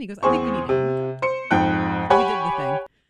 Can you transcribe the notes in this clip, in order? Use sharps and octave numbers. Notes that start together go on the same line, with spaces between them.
E2 C4 G#4 C5 C#6
C3
C5 C#7
F2 G#2 G5 F#6
G4 C#5 F#5 G#5 B5 C#6